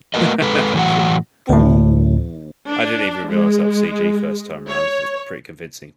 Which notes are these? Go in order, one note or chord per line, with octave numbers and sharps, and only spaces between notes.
A3 A#3 F#4 A#4 B4 D#5
G#3 A4 B4
A2 E3 F#3 F#5
D2 A2
D4
G#3
C#5